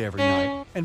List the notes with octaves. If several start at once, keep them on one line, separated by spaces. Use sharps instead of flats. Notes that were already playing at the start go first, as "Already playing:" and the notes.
C#4